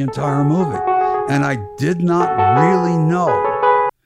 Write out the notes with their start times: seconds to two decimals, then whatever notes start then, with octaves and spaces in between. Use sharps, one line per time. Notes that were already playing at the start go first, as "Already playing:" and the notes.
0.08 A4
0.18 G#4
0.27 F#4 A4
0.60 G#4
0.74 F#4
0.87 F#4
1.01 G#4
1.14 G#4
2.20 F#4 A4
2.38 F#4 A4
2.56 G#4 B4
3.27 G#4 B4
3.45 A4 C#5
3.63 G#4 B4